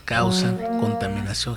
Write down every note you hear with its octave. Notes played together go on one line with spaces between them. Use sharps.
F#3
A#3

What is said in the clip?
causan contaminación